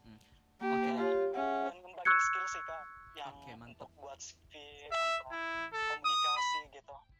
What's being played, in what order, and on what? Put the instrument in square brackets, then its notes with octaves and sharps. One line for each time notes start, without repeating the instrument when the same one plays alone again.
[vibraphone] A#3 [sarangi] G4
[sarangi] F4 [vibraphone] G4 C#5
[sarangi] C#4 [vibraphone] G#4 E5 F#5
[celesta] C#6 E6 F#6 G#6 C#7
[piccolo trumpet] E5
E4
A4
D#6
B5